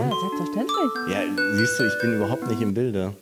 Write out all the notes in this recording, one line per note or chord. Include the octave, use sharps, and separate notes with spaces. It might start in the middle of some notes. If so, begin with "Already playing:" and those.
Already playing: F#4
A4 C6
D4
A4
D6
A4 E6
B3 G6
D4
B4 F#6
B4 F#6
D5 F#6
B4 G6
E4
B3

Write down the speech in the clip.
Ja, selbstverständlich. Ja, siehst du, ich bin überhaupt nicht im Bilde.